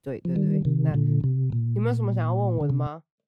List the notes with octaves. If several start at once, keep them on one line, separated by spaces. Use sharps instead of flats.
F3
D#3 G3
C3 D#3
A#2 D3
C3
A#2
D3
C3